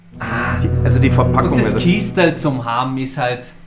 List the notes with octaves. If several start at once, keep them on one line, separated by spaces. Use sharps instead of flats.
F1 B2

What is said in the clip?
Ah. Die, also die Verpackung. Und das also, Kistel zum haben ist halt.